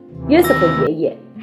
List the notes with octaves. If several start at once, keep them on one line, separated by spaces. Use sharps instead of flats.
D#2 C3 E3
E6 A#6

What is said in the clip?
约瑟夫爷爷。